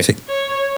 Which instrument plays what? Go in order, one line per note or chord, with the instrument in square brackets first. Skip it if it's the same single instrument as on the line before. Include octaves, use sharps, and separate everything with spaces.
[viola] C#5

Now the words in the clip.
Sí.